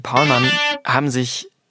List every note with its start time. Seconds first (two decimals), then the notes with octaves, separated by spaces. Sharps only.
0.17 A4
0.26 D4
0.35 G4
0.44 D4